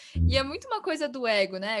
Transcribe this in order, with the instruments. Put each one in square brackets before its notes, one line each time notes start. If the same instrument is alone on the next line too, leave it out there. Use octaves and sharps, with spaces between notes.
[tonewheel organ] E2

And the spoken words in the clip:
E é muito uma coisa do ego, né?